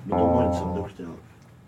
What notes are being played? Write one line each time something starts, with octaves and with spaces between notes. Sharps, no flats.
F2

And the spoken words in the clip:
Men de var ju inte så duktiga